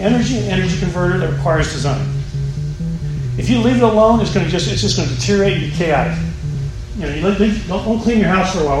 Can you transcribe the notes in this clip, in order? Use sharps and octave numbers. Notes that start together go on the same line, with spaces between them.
E3
D3
B2
C#3
E3
D3
C#3
D3
C#3
C#3
D3
E3
D3
C#3
B2
C#3
D3
C#3
C#3
B2
A2
B2
D3
C#3
D3
E3
E3
D3
C#3